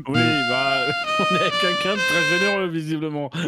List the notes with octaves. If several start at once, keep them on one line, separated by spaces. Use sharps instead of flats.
F5
D#5
D5
C5